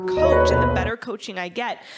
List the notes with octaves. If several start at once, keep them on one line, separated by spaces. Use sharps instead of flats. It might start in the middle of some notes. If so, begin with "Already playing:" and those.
Already playing: F#3
D#2 D#5
C#5
B4
C#5
B1 B4